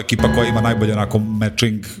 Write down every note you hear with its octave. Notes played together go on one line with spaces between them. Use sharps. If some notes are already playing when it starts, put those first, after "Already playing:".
D2 B2 F#3 G3 B4 G#5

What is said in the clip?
ekipa koja ima najbolje onako matching